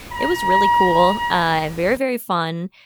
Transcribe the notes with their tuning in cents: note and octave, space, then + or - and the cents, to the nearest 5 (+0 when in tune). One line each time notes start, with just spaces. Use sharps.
A#5 +40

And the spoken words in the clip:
It was really cool. Uh, very very fun.